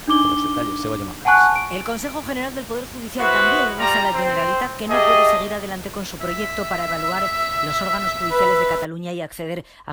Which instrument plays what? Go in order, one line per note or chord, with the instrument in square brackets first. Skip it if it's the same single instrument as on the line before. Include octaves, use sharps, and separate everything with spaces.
[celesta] D4 D#4 D6 G7
F#5 G#5 A5 C#6 F#6
D7
[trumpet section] B3 E4 F#4 B4 C5
G3 F4 A#5
C4 C5
A3 G4 G#4 D#5
[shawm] E5
[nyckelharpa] B4